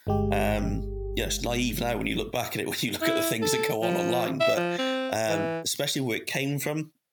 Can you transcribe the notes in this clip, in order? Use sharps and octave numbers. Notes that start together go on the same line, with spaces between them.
G1 G#3 G4
E4
A4
F3
E5
F3
C4
E3